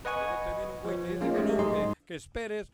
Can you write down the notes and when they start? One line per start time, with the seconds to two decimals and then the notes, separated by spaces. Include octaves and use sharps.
0.05 B4 D#5 F#5 G#5 C#6
0.85 F3 C#5
1.21 G#3 A#3 C#4 D#4 F4
1.34 G#3 A3 G4
1.59 G#2 F#3 D#4 G#4 D#5 C6